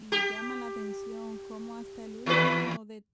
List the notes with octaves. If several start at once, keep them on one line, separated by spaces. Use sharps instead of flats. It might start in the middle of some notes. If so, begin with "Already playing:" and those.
G4
D#2 B4